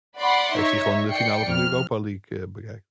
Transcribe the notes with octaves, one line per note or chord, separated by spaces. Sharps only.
D5 F#5 B5 C6 D6
D#4 C#5 E5
D5 G5 C7 C#7
F2 F6